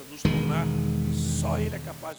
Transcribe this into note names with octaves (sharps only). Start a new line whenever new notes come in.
E1 D#3 G#3